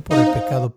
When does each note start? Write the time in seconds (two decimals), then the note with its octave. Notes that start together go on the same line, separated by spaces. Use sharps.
0.10 D#4 F5
0.26 C5
0.42 F5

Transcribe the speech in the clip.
por el pecado,